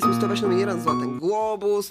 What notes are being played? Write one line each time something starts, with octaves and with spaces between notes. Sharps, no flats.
A#2 D#6
A#2
B2 C#6